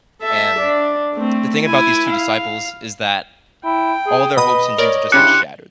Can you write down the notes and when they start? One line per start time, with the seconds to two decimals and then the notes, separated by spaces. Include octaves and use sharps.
0.22 A4 E5
0.59 D4
1.14 A3 C4
1.63 E4 G#5
2.10 F5
3.64 E4 G5
4.06 G#4
4.37 B2 B4 D#5 D#6
4.78 A#4 C#5 D5
5.12 C#3 C#4 D4 E4 G4 C6 F#6 C#7